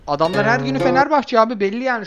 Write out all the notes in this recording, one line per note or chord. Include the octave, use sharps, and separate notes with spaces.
A#5
C#3 G#5
F3